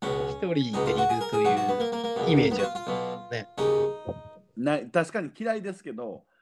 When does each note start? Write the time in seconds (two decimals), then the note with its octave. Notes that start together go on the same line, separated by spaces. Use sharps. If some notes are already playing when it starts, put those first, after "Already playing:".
0.02 C#2 B2 C#4
0.74 C#2 B2 D#4
0.86 F4
0.98 F#4
1.09 G#4
1.21 A#4
1.33 G#4
1.45 B1 B2 F#4
1.57 F#4
1.69 B3
1.80 A#3
1.92 A#3
2.04 A#3
2.16 C#2 B2
2.51 B3
2.59 F#4
2.63 F4
2.75 F4
2.87 B1 B2
3.58 D#2 C#3 D#4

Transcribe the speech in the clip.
一人でいるというイメージは、ない確かに嫌いですけど